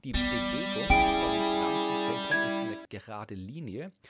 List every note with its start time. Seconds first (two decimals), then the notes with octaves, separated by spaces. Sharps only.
0.14 G3 B3
0.90 C#4 E4 G#4 G5 D7
2.31 E4 G#6